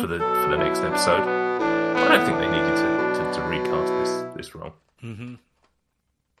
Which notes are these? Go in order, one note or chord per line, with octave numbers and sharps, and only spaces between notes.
B2 F#3 A4
E4
D4
B3
A2 E3 D4
B3
D4
B2 F#3
E4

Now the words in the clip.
for the for the next episode. I don't think they needed to, to, to recast this this role. Mm-hmm.